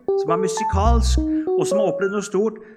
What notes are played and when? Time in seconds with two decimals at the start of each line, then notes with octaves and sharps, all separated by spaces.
0.08 G4
0.28 A4
0.57 A5
0.73 E2
0.85 B1
1.18 D#4
1.47 F#4
1.71 C#5
2.01 F6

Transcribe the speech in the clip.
som er musikalsk, og som har opplevd noe stort,